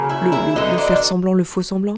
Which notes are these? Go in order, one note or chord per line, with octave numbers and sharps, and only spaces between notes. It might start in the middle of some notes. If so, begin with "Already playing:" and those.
Already playing: C#3 F#3 A#3
E4 E5
E4 E5
D3 F#3 B3 D#4 D#5
D4 D5